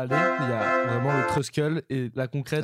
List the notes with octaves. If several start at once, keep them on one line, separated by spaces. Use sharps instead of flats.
C4 F4 C5 E5
C4 F4 C5 E5
D4 F4 A4 C5